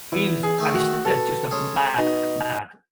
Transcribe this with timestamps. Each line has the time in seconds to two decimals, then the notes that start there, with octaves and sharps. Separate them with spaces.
0.12 E2 E4
0.43 G#4
0.58 D#3 A3 D#4
0.74 F#4
1.05 B2 A4
1.51 G#3 C#4 G#4
1.98 B2 D#4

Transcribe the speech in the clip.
he was, and he still is just a mad, mad